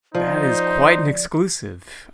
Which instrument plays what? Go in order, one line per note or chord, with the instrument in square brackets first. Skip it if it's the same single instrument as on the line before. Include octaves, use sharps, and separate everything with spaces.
[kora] F3 [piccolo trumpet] D#4 [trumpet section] C5 [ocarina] D5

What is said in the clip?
That is quite an exclusive.